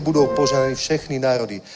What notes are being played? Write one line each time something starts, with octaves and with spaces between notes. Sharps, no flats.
A2 F#3 A#3 C5